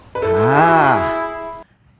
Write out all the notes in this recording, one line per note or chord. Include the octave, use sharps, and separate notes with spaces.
B4
E4 A4
G#4
F#4
G#4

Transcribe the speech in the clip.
Ah,